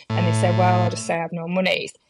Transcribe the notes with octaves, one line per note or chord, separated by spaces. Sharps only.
A2